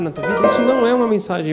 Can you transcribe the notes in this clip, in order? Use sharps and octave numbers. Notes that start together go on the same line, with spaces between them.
D#5
B4
A#4
D6
C5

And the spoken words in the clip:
na tua vida? Isso não é uma mensagem